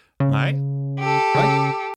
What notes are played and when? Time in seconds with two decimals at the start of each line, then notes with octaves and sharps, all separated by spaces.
0.20 C#3
1.00 G4 A4
1.35 C#3